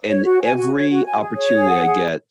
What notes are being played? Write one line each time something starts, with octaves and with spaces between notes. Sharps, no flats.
C#5
F#4
G#5
F#4
C#5
F#4
G#5
G#4
C#5
G#4
F#5
G#4